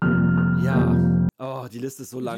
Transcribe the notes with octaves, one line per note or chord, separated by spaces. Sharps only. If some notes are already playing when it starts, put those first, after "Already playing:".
F2 C3 G3 A#3 F6
F6
F2 C3 G3 A#3 G6